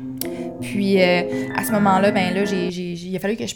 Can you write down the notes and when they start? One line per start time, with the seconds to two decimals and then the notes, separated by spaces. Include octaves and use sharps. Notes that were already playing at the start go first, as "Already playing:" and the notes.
Already playing: C3
0.21 F3 B3 E4
0.59 B2
0.95 G#3 C4 E4
1.32 C3 B6
1.50 A6
1.69 E3 A3 F6
1.87 A6
2.06 C3 B6
2.43 G#3 B3 E4 A6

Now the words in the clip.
Puis euh, à ce moment-là, ben là, j'ai, j'ai- j'ai- il a fallu que je